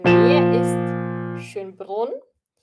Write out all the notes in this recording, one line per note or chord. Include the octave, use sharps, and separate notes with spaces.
A#2 F3 E7